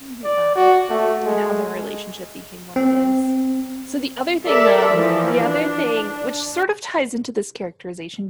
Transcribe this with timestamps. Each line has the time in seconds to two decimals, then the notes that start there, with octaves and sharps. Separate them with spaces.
0.24 D5
0.55 F#4
0.90 A3
1.25 G#3
2.76 C4
4.45 A4 A#4 D5 E5
4.92 E3 F3
5.46 D4